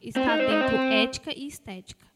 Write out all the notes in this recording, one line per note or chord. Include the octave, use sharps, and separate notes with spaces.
C4
D#4
C4
D#4
C4